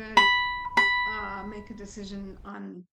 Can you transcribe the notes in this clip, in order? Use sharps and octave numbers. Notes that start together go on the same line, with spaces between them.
B5
B5